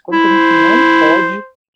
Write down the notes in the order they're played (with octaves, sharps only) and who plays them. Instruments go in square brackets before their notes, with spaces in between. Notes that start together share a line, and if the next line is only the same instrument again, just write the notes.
[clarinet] E4 [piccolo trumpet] C5